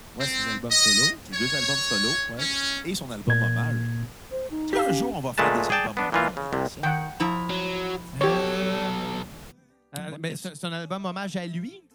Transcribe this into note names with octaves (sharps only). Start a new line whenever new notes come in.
C4
D#5
C#5
C#4
A#2 A#3 G#6
C5
D#4
G4 F5
C#4
A#2 G#3 A3 B4 A5
G#4 D5 G5 A5
B3 D4
A#2 E3 F4
C#3
C2 C3
D#3 F#5 G5
F3 E4 A#5
F#3
B1 G4 A4 C#5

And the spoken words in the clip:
Ouais, ses albums solo. Ses deux albums solo Ouais. et son album hommage. Est-ce qu'un jour, on va faire des albums hommage à la cassette? Euh... Euh, c'est c'est un album hommage à lui?